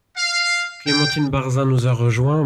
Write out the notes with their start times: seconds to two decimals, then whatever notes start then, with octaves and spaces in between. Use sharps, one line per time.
0.17 F5
0.87 G5